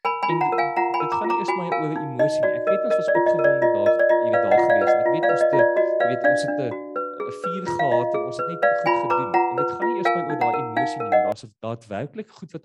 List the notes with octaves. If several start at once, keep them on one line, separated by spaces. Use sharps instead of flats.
A#4 G#5 B5
G#5 B5
F4
F#5 A#5
A#4
F5 G#5
F4 F#5 A#5
G#5 B5
A#4
A#5 D6
F4
A#5 D6
F#4 G#5 B5
A#4 F5 G#5
D#4
D#4 D#5
F#4 D5
A#4 D#5
A#4 D#5
D5
F4
D#5
A#4
D5
F4 D#5
A#4 D#5
D5
F4 D#5
B4 D5 F5
D#5 F#5
F4
D5 F5
B4
D#5 F#5
F4
D5 F5
B4
D#5
F4
D5
F#4 D#5
B4 D5 F5
D4 D5 F5
D4
F#4
B4
G#4
B4
F4
F5
F4 D#5
G#4
B4
B4 D5 F5
F4 G#5 B5
B4 A#5 D6
F4 F#5 A#5
B4
F4
A#4 F5 G#5
D#4
F#5 A#5
A#4
D#4 F5 G#5
A#4
D#5 F#5